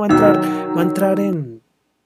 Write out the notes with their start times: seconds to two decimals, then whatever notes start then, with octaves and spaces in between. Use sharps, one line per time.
0.09 D#2 B2 D#4 E6
0.25 D#3 F#3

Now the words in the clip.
va a entrar, va a entrar en,